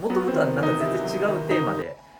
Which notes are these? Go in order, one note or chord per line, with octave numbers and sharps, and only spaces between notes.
F#3 B3
C4
D#3
E2
D#4
C3 E4
F#3
D#3
E2 D#4